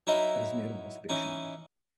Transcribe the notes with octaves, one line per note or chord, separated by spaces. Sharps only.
F#3 D#4 E4 A#4 D#5
E3 C#4 D#4